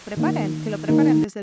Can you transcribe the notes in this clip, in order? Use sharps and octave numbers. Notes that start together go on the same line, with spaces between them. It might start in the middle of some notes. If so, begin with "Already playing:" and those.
D#3 A#3 D#4
D#3 A#3 D#4